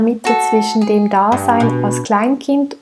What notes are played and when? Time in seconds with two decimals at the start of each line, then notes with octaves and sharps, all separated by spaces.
0.25 F#4 A4
0.81 G#4
1.32 G2
1.60 B2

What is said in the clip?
Mitte zwischen dem Dasein als Kleinkind